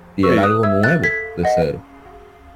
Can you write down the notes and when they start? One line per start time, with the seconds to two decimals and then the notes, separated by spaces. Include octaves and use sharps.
0.23 B4 C#6 E6
0.43 D#6 F#6
0.63 E5 E6 G#6
0.83 F#6 A6
1.04 A4 G#6 B6
1.43 D#5 F#5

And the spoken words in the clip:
Y era algo nuevo de cero.